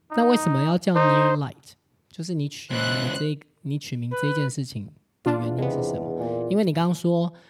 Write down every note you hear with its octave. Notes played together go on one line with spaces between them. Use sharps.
D#4
D#4 C5
C#2 E3 C5 D#5 F#6
B4
E2 D4 F4
C3 G#3 B3 C5
A#2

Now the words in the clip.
那为什么要叫 Near Light？就是你取名的这，你取名这一件事情的原因是什么？因为你刚刚说，